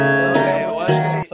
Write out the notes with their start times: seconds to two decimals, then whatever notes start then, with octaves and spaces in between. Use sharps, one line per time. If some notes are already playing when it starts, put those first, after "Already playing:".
Already playing: C#3 A3 D#4
0.34 A3 D#4 A#4
0.88 D#3 F#3 A#3